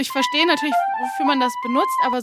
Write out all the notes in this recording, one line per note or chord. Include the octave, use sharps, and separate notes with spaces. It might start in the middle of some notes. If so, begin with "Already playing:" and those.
C6
B5
A5
F5
G5
A5
G5
B5
C6
B5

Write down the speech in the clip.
ich verstehe natürlich, wofür man das benutzt, aber